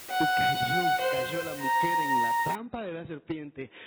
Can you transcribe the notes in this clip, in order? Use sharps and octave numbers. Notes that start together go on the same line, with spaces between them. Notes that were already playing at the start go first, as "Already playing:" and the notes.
F#5
C5
A#5